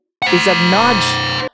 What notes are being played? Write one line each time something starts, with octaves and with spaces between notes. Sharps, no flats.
C5 F#5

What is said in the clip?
is a nudge